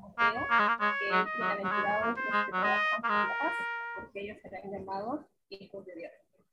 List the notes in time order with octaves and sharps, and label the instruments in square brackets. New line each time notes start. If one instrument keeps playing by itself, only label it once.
[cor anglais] A#3
[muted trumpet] C#5
[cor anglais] A#3
G#3
A#3
[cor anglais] G#3 [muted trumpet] C#5
[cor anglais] F#3
[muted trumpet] D#5
[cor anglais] F#3
F#3
[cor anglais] G#3 [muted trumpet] C#5
[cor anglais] A#3
[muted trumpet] C5
[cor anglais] G#3
F#3
[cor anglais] G#3 [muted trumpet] D#5
[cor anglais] A#3
[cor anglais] G#3 [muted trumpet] A#4